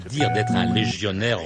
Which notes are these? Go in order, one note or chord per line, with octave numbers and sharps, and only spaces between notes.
A#2 F#5
F#3 A#3
A#2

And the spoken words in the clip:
dire d'être un légionnaire